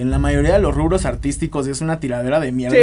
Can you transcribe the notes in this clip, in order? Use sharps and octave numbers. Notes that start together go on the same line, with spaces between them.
G1 C2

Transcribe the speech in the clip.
En la mayoría de los rubros artísticos es una tiradera de mierda Sí.